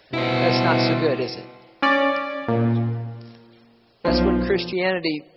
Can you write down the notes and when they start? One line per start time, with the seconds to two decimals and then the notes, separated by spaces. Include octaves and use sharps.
0.13 B2 E4 C5
1.82 C#4 D5
2.48 A#2
4.05 B1 F3